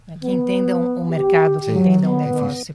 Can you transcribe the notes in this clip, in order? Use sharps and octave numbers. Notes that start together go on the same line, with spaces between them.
B3
G4
F#3
B3